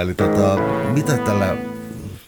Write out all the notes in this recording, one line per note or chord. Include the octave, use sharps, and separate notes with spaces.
C#2 G#2 D#3
A1 A2 C#3 B4
B3